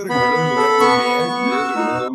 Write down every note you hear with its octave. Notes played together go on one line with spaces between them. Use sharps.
B3 B5
B3
A4
B3 C#6
B3
B3
F#4 E6
D#4